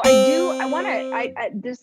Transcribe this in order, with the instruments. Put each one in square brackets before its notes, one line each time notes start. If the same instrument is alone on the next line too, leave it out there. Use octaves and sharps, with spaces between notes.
[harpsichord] C4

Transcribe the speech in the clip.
i do i want to i, I just